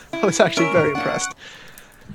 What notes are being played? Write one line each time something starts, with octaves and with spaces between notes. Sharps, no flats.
E4
C#4 A#4 E5 C#6 D7
A#3 D4 F#5